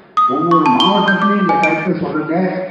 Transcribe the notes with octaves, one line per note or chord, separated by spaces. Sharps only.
D#6
C#6
A5
G7
G6
D6
G#5
D7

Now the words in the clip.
ஒவ்வொரு மாவட்டத்திலையும் இந்த கருத்தை சொல்லுங்க.